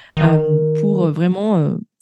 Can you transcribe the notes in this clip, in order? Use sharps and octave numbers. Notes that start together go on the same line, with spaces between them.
D#3